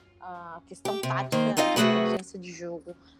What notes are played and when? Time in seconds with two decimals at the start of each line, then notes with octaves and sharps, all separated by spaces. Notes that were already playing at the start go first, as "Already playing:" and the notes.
0.85 G4
1.03 C3
1.32 D#3 A#3 C5
1.57 C4 D#4 F4 D#5 F5
1.76 C3 A3 C#4 F#4 G#4 B4